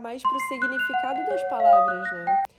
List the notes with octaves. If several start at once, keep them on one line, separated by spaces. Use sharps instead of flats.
C6
C7
F#6
F7
F#5
F#5
C#5
F5
D#6
F#6
A#6
G5